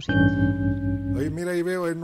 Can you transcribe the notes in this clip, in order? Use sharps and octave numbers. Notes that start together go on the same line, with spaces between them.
A1 G2 C#4 G6